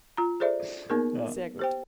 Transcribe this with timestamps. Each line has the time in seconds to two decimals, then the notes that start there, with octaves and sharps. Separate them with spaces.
0.17 F4 A#5
0.40 G#4 A4 C5 D5 E5
0.90 A#3 B3 D#4 G#4 A#4
1.59 G4 C5 G5